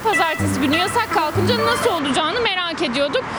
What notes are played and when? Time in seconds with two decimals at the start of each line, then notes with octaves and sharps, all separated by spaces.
0.13 E5
0.39 G2
0.73 E5
1.11 E4
1.35 G#2
1.59 D5
1.72 C6
1.83 E5